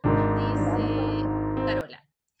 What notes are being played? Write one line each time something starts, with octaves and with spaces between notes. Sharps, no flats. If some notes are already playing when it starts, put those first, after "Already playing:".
G#1 G#2 D#3 D4
D4
C4